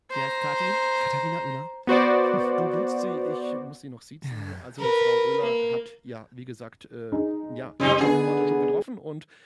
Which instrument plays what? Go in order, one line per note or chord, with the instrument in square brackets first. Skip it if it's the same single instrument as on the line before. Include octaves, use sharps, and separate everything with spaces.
[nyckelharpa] C5 A#5
[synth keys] B3 F#4 C5 D5
[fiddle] A#4 B4
A#3
[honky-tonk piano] G#3 D#4
[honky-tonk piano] F#1 [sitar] G3 C4 D#4
[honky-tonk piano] D3 B3 [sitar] G#4